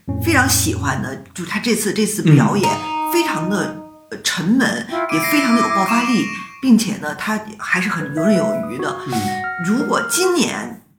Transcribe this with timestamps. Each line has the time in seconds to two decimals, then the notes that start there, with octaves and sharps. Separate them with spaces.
0.08 F2 A2 C#4
2.63 D#4
4.90 E4 F4 G5
5.09 E4 D6 D7 D#7
5.23 A#6 C7
5.88 C#6 E7
7.72 G#6
8.01 B4
8.17 E5
8.36 B4
8.63 D#6
8.79 F#4
9.13 F#5
9.28 A#6
9.44 F6
9.81 A#4
9.98 F6
10.23 F4